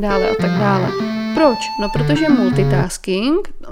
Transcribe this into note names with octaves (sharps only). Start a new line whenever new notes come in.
A4
F3
C2
G4
A3
A5
D3
D#4
B3
C#3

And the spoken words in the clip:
dále, a tak dále. Proč? No protože multitasking,